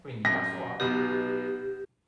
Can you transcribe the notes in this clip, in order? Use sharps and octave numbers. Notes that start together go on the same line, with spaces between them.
F#2 A#6
B1 B2 B3 G4